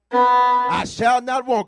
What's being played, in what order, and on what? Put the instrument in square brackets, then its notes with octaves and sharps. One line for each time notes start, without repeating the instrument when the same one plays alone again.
[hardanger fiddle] B3